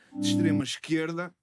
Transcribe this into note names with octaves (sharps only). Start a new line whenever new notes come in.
A2 G3 C4 D4